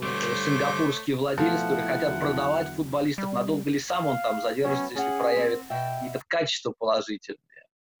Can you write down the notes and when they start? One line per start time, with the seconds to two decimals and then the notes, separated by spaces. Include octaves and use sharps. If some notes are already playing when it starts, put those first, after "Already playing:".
0.03 D3 G3 A3 C5 C#5 D6
1.38 B2 F3 A3 E4 A4 F#5
2.07 E2 D3 F#3
3.18 G3
3.91 F5
4.64 F#3 B3 C#4
4.96 C#4 G#4 F#5
5.36 C4
5.70 B2 E5 G5